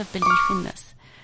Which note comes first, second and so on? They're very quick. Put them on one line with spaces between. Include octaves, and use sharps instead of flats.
D6 C#6 F6